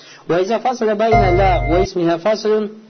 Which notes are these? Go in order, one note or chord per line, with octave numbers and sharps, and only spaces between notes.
G1 B2 A#4 D#5 F5 C7